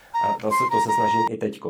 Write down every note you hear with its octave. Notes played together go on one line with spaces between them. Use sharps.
A#5
C6
A#5
A#5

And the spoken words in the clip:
A to se, to se snažím i teď.